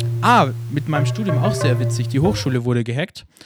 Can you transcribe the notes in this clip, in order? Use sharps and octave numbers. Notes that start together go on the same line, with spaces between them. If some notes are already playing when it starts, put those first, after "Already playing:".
Already playing: A#2
B2
B2
C3
A#2
G#2